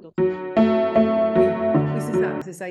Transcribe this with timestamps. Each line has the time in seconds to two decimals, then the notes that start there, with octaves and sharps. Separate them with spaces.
0.18 F#3
0.57 A3
0.96 A3
1.35 F#3
1.74 D3
2.14 F#3